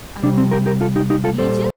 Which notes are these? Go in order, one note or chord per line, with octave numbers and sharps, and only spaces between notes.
C3 G3 D4
C4
G4 A#4
G4 A#4
F4 A4
D#4 G4
D#4 G4
F4 A4
A#2 G3 A4 C5